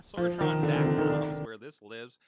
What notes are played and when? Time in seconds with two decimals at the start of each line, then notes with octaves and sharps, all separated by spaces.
0.17 F3
0.41 D#3
0.63 D3
0.75 C3
0.86 D3
0.98 D#3
1.10 D4